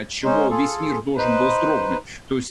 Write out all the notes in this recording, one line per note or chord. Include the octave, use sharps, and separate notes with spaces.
G#3 C#4 D#4 C5
F4 G#4 A4
D#4 B4 C5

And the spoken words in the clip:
от чего весь мир должен был вздрогнуть? То есть